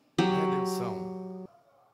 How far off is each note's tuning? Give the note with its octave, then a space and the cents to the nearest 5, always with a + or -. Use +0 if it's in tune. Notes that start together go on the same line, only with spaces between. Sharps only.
F#3 +5 G4 +0